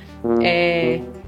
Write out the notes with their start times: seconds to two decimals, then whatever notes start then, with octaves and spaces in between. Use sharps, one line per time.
0.24 A#2
0.82 B2